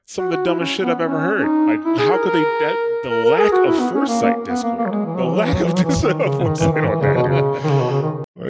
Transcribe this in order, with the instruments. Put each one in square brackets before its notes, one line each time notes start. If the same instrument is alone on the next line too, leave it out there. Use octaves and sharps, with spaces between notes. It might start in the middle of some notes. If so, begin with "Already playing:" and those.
[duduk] F#4
F#4
E4
C#4
B3
C#4
C#4
D#4
E4
G#4
A#4
A#4
A#4
A#4
G#4
F#4
E4
B3
C#4
A#3
A#3
B3
A#3
A#3
F#3
G#3
E3
F#3
E3
F#3
E3
F#3
E3
F#3
E3
D#3
C#3
D#3
E3
D#3
E3
C#3
B2
C#3
D#3
C#3
B2
C#3
D#3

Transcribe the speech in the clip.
some of the dumbest shit I've ever heard. Like, how could they? That the lack of foresight, Discord, the lack of dis- foresight on that, dude. Well,